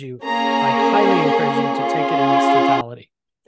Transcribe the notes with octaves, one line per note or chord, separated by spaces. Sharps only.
A#3 C#4 G#4 A#5
C#4 F4 G#4